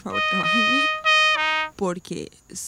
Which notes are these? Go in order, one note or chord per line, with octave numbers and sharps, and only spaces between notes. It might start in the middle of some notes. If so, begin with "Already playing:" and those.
D#5
D#5
D#5
D#4